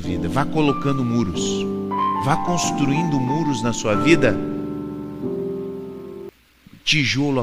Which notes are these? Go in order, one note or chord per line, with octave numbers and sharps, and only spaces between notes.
F1 E2 D3
D6
G2 D3 G3 C4
B5
C6
A5
G5
F5
E2 D3 F3 A3 G5
A5
A5
E1 D2 D3 G3 D4 E6
F2 C3 G3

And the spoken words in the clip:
vida. Vá colocando muros. Vá construindo muros na sua vida, tijolo